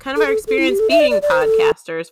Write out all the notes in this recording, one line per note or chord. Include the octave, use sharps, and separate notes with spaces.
A4
A4
A4
E4
G4
A4
E5
D5
D5
D5
C5
A4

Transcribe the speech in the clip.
kind of our experience being podcasters